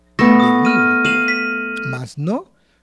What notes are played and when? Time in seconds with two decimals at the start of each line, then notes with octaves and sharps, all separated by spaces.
0.19 A3 B3 A#6
0.40 D#6
0.65 F6 D#7
1.05 F5 D#7 E7 F#7
1.28 B6